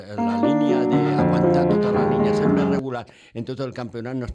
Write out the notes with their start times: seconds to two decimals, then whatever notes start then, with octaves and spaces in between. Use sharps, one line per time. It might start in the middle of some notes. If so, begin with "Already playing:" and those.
0.18 A#3
0.43 D4
0.68 F#3
0.92 D3
1.19 F2
1.43 F3
1.69 G#3
1.94 D#2
2.19 G#3
2.45 F#2